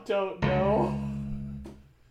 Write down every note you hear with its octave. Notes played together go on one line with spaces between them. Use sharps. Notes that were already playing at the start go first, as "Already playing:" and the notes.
C#2 D3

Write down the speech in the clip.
don't know.